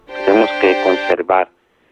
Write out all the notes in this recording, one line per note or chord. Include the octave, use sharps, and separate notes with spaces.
D4 G4 C5 G5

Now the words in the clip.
que tenemos que conservar